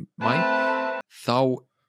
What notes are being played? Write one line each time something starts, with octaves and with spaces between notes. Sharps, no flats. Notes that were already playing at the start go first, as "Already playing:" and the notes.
A3 C4 B4 A5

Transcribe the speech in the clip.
mæ þá